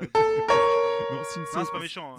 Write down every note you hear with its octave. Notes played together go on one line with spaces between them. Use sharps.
A4
A#4 C#5